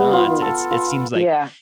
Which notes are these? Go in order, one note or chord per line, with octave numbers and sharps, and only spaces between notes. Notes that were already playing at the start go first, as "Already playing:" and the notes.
Already playing: B3
F4
A4
F4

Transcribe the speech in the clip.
not?" It's it seems like yeah.